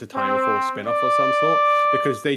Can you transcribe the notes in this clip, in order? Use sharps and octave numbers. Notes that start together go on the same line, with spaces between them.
C4
D5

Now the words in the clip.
a Titanfall spin-off of some sort because they